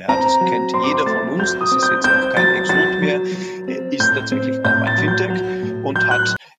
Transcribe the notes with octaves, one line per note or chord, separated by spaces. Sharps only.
C4 A#5
F#3
C4 C6
D6
C6
A3 A6
F#3 G6
D#6
C4
G6
C4 G6
F#3 A6
F#3 A6
F#3
F#3
C4
A2 G6
C4
A2 G6
A6
F#3
G6
F#3
A2
F#3 G6
F#6